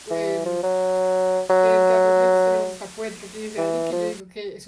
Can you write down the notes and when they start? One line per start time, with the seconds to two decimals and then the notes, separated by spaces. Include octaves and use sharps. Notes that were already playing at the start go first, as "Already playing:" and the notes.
0.11 E3
0.46 F3
0.63 F#3
1.50 F#3
3.58 E3
3.93 F3